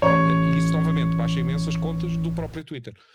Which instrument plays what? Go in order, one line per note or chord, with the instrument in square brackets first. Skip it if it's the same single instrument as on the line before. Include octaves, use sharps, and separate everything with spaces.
[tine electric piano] A1 [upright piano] C#5